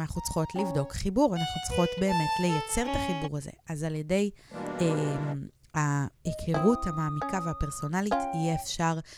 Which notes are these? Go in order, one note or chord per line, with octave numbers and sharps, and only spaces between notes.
A#5
C#4 C#5 G5 A#5
F#5
B4
A5
A4
C#4
B2 E3 G3 G#3 A#3 D4
D#5
C4 E4 D#6
C#4
C#4 F4 G5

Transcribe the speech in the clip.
אנחנו צריכות לבדוק חיבור, אנחנו צריכות באמת לייצר את החיבור הזה. אז על ידי אה, ההיכרות המעמיקה והפרסונלית, יהיה אפשר